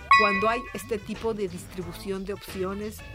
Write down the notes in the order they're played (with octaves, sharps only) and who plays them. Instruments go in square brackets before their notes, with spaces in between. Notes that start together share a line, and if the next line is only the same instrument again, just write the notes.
[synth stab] C#6 B6 D#7